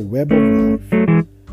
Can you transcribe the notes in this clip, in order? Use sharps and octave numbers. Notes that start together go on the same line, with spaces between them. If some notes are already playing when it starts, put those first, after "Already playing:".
A3 C#4
F#3 A3
E3 G#3